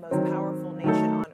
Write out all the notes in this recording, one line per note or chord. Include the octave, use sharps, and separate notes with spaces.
D#3 F#3 C4
D#3 F#3 A3 D#4 A4